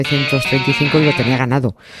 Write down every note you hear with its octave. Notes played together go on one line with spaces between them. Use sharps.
D3
D#5
F#3
A#3
C2
F3
C3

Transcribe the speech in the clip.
1935 y lo tenía ganado.